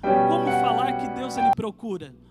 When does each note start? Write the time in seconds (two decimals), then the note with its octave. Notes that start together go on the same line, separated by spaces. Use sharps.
0.03 B2 G3 C#4 G5
0.47 F#5
1.37 G5